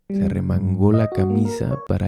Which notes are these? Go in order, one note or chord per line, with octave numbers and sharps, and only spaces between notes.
G3
C#3
G2
D#5
F#4
A#3
A#4
C#5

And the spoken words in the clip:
se remangó la camisa para